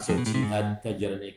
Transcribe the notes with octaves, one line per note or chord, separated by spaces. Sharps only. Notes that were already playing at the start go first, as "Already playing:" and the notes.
F2
B2
A2
C3
G#2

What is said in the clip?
iso jihad, ganjarannya